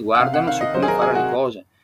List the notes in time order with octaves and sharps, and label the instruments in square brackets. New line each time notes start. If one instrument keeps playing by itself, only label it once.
[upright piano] F#5
C3 F5
F#5
D#3 F5
D#5
F#3 C5
G#4
A#4
C3 G#4
F#4